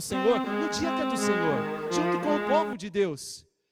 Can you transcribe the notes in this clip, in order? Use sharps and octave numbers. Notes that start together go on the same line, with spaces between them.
C4
G#3
C4
G#3
D#3
F3
G#3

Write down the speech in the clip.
Senhor no dia que é do Senhor, junto com o povo de Deus,